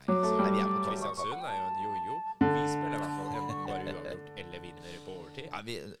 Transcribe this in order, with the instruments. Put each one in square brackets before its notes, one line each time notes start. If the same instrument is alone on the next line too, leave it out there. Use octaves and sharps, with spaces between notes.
[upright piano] F#3 [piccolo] D6
[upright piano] A3
G3
[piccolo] C#6
C#6
F#5
G5
A5
[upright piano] D3 [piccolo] A5
[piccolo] A5
B5
C#6
F#5